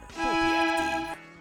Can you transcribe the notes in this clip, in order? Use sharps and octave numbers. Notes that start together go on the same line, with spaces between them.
E4 G#5